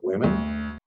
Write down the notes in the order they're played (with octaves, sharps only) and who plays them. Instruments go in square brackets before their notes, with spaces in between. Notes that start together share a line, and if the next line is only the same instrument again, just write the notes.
[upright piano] D2